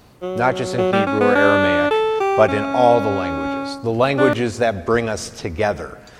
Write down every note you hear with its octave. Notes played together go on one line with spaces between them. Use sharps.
F#3
F#3
G3
C#4
B3
D4
A4
G4
C#4
D4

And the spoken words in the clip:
not just in Hebrew or Aramaic, but in all the languages, the languages that bring us together